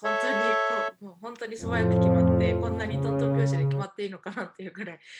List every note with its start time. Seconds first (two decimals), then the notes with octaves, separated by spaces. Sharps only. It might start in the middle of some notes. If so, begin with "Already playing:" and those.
0.05 A4 C#5 E5
1.62 F2 A2 F3
2.89 C#3